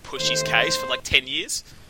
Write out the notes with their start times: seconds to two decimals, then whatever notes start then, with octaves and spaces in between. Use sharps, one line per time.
0.17 D#2 D#3 A3 C4 C5
0.46 C5